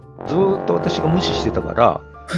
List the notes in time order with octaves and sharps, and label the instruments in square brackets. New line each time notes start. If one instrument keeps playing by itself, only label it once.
[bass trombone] F#1
[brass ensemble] E2 [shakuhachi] F4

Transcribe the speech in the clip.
ずーっと私が無視してたから、